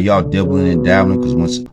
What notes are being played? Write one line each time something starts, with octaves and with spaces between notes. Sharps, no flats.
D3
C#3
B2